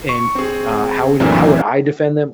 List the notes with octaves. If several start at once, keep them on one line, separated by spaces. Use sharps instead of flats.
C#6
C4 G#4
F#2 A#2 E3 A3 C4 D4